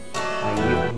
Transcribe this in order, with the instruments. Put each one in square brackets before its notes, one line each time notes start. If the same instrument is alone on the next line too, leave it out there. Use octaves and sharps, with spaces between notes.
[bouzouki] F#3 A3 D5 [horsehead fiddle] D#5 A5
[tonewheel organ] E2 F#5 E6 [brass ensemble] G3 A3 [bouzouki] B3 [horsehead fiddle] B4 G5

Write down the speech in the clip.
Aí eu não